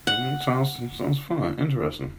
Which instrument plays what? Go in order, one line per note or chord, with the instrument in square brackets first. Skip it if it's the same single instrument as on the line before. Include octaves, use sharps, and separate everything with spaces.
[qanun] F#5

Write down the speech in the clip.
Mm, sounds sounds fun, interesting.